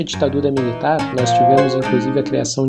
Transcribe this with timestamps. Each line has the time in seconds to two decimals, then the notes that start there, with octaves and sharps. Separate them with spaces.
0.13 F#2
0.57 E3 D#4
0.99 D#3 C#4
1.18 A#2 F3 A#3
1.57 F#4 G#4 C5
1.82 G#3 D4 D#4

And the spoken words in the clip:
a ditadura militar, nós tivemos inclusive a criação